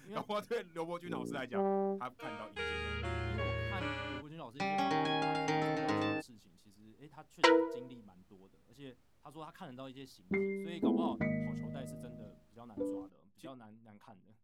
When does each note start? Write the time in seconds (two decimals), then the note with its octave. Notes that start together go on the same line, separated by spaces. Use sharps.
1.06 A#1
1.54 G3
2.20 A#3 D#4
2.55 D#2 A2 G#3 G#4 A#4
3.01 F#3 F4
3.36 A#2 C#5
3.78 C#3 C#4 D4
4.60 G3
4.78 C#4
4.91 D#3
5.05 G#5
5.22 F5
5.35 F5
5.48 D#3
5.62 A4
5.76 D#3
5.88 G#2
6.01 A5
7.44 E4 A#4 B4
10.31 G3 G4 C7
10.82 G#3 A3 B3 C4 E4 F4
11.20 G#1 A#3 D#5 B6 C#7
12.77 D4 B4